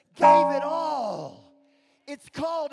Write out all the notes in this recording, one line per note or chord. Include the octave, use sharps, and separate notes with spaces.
C#4 D5 G#5 A#5 C#6